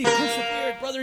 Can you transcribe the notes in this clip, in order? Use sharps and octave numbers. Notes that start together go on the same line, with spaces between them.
A#3 A#4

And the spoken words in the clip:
He persevered, brother.